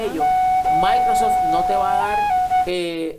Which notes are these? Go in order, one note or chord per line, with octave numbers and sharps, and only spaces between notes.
F#5
F#5
A#5
G#5
F#5
F#5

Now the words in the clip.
ello, Microsoft no te va a dar eh,